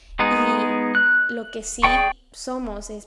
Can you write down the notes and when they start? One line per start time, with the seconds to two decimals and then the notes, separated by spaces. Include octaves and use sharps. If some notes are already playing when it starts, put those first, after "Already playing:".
0.19 G#3 B3 D#4 G#4
0.95 F#6
1.83 G#4 D5 G5 C#6